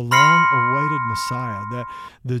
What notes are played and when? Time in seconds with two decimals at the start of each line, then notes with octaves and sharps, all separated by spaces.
0.11 B5 C6 F6 A#6 C7 C#7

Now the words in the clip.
long awaited Messiah, that the